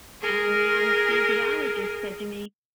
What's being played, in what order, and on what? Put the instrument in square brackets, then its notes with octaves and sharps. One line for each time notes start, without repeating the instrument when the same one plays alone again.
[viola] G#4 A#4